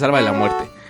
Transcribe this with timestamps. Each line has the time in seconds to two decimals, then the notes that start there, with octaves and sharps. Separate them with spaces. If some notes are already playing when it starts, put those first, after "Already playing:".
0.12 C#4 B5 C#6
0.37 F#4 A4